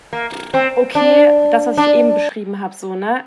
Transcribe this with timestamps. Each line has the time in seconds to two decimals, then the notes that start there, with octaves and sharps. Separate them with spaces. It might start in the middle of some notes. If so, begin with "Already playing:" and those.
0.13 A#3
0.54 C4
0.95 D4
1.78 D4